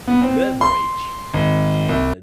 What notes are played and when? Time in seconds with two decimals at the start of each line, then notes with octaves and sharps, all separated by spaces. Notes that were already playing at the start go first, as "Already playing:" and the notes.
0.07 B3
0.22 C4
0.61 C6
1.34 G#1
1.89 C2